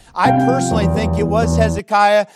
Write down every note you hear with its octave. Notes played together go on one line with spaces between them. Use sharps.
C3 F5 G5
F3
E2
E2
E2
E2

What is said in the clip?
I personally think it was Hezekiah.